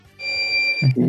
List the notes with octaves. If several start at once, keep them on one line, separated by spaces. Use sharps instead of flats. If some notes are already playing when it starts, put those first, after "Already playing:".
D7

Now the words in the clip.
Uh-huh.